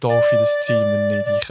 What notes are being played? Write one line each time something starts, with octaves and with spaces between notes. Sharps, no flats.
D5
D5
D5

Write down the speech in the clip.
Taufe, das ziehen wir nicht